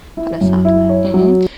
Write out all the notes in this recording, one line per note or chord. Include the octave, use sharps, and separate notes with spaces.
E4
F#2
E4
C#5
F#3